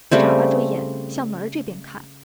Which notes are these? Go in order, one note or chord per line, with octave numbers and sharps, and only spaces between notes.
C#3 G3 A3 C4